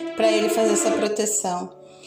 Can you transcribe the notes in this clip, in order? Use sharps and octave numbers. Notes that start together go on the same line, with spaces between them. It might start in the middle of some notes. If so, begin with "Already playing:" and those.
Already playing: E4
F4
D4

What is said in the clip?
para ele fazer essa proteção.